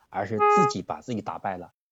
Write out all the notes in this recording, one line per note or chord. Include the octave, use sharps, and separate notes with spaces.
G#4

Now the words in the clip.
而是自己把自己打败了，